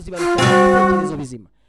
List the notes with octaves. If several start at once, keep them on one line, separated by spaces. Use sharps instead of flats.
F4
G3 C4 F#4